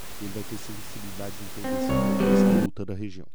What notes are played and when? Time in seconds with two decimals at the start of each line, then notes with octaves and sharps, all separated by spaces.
1.64 C4
1.89 C2 C#5
2.20 G3 B3
2.50 A#2 F3